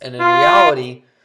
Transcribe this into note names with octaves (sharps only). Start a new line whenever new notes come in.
F4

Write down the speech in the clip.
And in reality